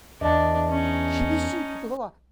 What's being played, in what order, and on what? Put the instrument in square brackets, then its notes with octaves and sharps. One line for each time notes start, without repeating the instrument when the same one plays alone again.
[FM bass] E2 [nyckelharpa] D4 [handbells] D#5 A5
[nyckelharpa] C#4 D#4